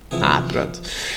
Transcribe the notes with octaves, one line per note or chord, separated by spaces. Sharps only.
C3 E3 F3 B3 E4 G#4